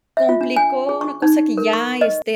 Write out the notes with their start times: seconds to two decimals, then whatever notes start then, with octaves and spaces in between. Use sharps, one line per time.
0.17 E5
0.29 F4
0.41 D4
0.56 G#5
0.89 G#4
1.01 C#6
1.22 D#4
1.58 A#4
1.73 C#6
2.01 D#5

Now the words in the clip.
complicó una cosa que ya este,